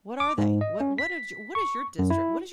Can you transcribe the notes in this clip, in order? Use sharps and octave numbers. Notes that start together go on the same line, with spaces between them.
D6
G#2
D#5
C#4
B6
C#6
F#2
E4